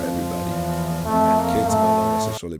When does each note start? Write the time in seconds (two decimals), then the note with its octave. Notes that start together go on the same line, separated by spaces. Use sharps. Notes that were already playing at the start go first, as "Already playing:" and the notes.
Already playing: F2 F3
0.43 E2
1.05 F2 A3
1.37 A#3
1.68 A2 A3